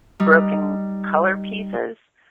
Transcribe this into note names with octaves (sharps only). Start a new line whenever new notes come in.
G3 D#4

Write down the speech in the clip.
broken color pieces.